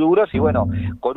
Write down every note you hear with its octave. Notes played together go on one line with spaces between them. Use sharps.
G#1 F#2 A3 B3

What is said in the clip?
duros y bueno, con